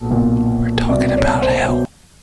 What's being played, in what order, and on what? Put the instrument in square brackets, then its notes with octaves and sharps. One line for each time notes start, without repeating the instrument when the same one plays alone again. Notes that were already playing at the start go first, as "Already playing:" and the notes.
Already playing: [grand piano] B1 A#2
B1 A#2
C2 D5
B2
D5
C#5
C5
B2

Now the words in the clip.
We're talking about hell.